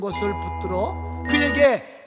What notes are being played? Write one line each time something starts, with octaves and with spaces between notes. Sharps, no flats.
E2 G#5 B5 C7
B3 D4 A#6 F7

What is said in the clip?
것을 붙들어 그에게